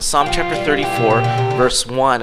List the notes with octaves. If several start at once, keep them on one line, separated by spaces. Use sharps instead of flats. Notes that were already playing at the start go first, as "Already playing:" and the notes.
G4
F3 F4
G3
F4
E3 G4
C3
A#2
D3
C3
D3